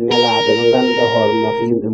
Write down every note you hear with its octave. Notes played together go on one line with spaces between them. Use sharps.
A#4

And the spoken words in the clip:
nelaɗo no ganduɗa hoore makko yimɓe